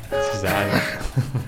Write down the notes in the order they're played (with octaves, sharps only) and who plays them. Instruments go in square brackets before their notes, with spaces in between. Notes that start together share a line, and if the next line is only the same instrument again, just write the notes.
[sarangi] G#4 [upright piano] C#5
[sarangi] D#4